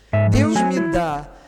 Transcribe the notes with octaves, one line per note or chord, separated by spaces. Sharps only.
G#2 E5
A3
F#3 G#5
E4